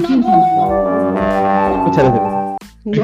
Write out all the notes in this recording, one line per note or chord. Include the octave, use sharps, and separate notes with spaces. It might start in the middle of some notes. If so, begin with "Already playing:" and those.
F#5
G2
D5
F#2
G2 E5
G5
G2
A5
F#2
A5
G2 G5
A5
G5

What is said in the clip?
no, no, no, no. No voy a beso.